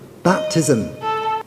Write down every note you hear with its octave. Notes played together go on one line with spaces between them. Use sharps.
D#5
A4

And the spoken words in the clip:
baptism.